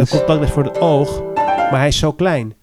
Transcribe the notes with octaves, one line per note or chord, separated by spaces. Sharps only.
E3 G3 D4 A4 C5
E3 G3 D4 A4
E3 G3 D4 A4 A5
G5
F5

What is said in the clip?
een contactlens voor het oog, maar hij is zo klein.